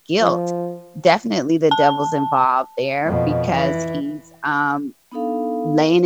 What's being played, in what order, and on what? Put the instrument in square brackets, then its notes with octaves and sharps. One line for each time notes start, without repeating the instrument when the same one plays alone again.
[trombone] F3
[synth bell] A5
[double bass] F2 B2
E3
[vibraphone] B3 D4 D#4 A4 F5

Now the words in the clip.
guilt, definitely the devil's involved there because he's um, laying